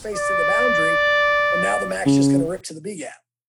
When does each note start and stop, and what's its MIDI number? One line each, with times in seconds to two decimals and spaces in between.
0.14 1.94 74
2.06 2.40 49